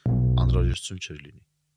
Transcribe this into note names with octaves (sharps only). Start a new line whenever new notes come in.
B1